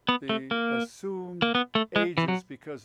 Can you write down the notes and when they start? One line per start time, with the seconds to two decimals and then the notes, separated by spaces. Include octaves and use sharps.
0.09 B3
0.29 A3
0.51 A#3
1.42 A#3
1.55 B3
1.75 A3
1.96 G#3
2.18 E3
2.28 F#3